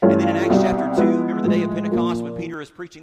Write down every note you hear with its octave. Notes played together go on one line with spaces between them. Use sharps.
G2 E3 A3 C#4 F4
C2 B2 G3
F3 G#3 B3 E4
A2 F3 G#3
A#2 F3 A#3
E3